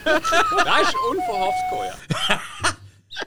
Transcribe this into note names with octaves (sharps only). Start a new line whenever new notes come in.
E6
E6
D#6
D6
C6
F#5
F5
F#5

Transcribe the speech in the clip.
Das ist unverhofft gekommen, ja.